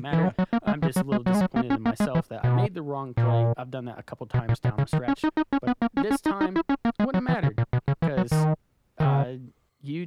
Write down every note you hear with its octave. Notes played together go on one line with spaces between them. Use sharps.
E3
F#3
F#3
A#3
G#3
E3
F#3
G#3
F#3
G#3
F#3
A#3
C#4
A#3
G#3
E3
B2
A#2
B2
A#2
B2
C#3
D#3
C#4
D#4
D#4
C#4
B3
A#3
C#4
C#4
D#4
D#4
E4
C#4
A#3
G#3
F#3
E3
C#3
A#2
B2
C#3
E3
F#3
D#3
D#3
C#3